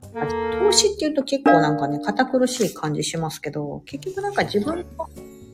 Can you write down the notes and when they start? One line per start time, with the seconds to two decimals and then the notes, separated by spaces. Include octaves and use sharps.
0.15 A#3 A4
1.46 D4 A#4 D5 F5